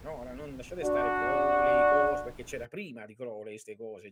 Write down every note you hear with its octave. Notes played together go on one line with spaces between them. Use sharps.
D4 F#4